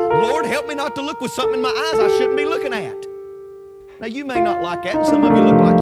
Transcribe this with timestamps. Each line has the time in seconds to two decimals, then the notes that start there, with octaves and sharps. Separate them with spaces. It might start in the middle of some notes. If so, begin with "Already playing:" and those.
Already playing: F4 A4
0.10 A#4
1.43 A4
1.93 A4
2.01 G4
4.35 F4
4.94 D#4
5.08 D4
5.23 A#3
5.30 A3
5.37 G3
5.52 F3